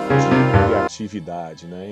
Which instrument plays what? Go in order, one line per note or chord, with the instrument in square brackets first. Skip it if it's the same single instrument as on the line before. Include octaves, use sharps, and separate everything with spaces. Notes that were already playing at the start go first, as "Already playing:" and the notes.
Already playing: [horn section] D#3 G3 C4 F4
[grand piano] C#3
C3
G2